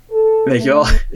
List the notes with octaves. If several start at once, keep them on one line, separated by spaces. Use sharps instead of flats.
A4
A3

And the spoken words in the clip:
weet je wel,